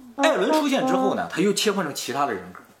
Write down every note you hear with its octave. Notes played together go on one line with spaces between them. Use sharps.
C#4
D#4
C4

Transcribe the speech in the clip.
艾伦出现之后呢，他又切换成其他的人格。